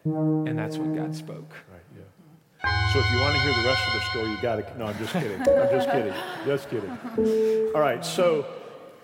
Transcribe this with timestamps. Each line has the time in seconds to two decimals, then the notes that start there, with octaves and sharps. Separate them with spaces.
0.05 D#3
2.64 E2 G#2 F#5 C6
5.47 C#5
7.18 A3